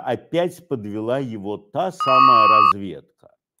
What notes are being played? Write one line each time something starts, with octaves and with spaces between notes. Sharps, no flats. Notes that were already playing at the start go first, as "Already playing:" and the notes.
D#6
C#6
D6